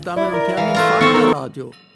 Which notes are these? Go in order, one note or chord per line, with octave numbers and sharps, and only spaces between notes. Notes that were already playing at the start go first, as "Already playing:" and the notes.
E4 D5
A#4
E3 F5
A3 F4 A#5
D#3 B3 C4 D#4 A4 C#6
A#4